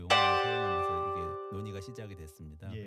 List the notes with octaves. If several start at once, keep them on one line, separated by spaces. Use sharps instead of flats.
G4 C5 D5 F#5